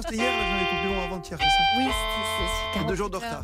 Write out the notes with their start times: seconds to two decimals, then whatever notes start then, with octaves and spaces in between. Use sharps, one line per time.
0.18 F4 G4
1.40 G5
1.85 A3 C6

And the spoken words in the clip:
C'était hier, là, j'en ai des compliments avant-hier, c'est ça? Oui, c'est- c'est c'est 48 Deux jours de retard.